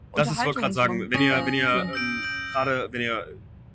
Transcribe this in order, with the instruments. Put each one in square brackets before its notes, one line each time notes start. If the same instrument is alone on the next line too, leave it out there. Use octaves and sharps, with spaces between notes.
[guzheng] C#4 [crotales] D#6 A#6
[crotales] E6 G6 D7
G6 F#7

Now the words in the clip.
Das ist, wollte gerade sagen, wenn ihr, zu- wenn äh, ihr ähm, gerade, wenn ihr